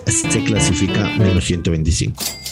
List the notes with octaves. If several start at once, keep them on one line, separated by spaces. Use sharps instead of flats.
E4
D2 C#3 E3 D4
C#4
D2 C#3 E3 D4
D4
G2 F#3 A3 E4
D4
F#3 A3
E4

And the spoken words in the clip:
Se clasifica menos 125.